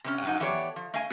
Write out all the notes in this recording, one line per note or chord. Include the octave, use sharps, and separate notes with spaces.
C3 B3 C#4
F#3 D#4 F#5
E3 A3 B3 G4 C#5 D5
F3
A3 D#5 F5 G#5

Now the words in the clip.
um,